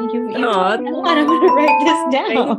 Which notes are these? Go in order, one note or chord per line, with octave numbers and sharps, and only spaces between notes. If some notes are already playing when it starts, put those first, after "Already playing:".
Already playing: A4
A4
G4
F#4
B3
C4
B3 D6
C6
B5
C4 A5
E4 B5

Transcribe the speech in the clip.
You you oh, a lot. I'm gonna write this down.